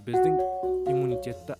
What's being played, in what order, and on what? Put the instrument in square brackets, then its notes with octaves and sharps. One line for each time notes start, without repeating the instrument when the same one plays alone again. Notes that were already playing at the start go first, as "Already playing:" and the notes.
[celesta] F#4 F#5
C#5
F#4
F#4 F5
C#5